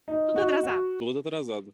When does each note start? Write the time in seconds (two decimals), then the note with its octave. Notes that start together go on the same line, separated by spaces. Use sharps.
0.08 D#4
0.36 F#4
0.63 F#4